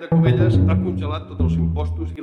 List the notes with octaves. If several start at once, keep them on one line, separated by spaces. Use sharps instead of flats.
E3
B2
A2
F#2
E2